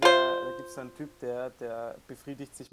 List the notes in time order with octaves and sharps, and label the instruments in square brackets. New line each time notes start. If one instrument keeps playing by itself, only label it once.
[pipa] F4 C5